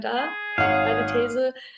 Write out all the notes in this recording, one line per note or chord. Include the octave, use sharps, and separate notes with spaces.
G#4
G#1 C#5 F5 F#5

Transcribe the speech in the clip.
da? Äh, meine These,